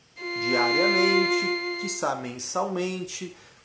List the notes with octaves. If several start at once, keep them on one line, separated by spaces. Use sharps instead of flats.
F4 C7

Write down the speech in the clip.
diariamente, quiçá mensalmente,